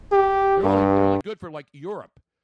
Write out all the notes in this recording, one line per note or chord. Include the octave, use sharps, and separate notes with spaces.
G4
G2